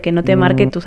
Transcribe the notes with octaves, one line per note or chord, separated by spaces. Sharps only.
C3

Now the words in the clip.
que no te marque tus